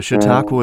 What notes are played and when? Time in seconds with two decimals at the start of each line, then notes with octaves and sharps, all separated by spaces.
0.12 G#2